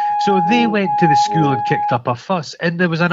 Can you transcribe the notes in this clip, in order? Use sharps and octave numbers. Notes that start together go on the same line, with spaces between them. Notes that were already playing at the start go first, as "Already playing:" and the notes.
Already playing: G#5
A2 E3 G#3
G#5
G#2 G#3 G#5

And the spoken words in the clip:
So they went to the school and kicked up a fuss, and there was an